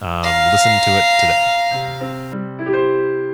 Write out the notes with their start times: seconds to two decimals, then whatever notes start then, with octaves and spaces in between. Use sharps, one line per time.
0.24 F5 A#5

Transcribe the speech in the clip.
Um, listen to it today.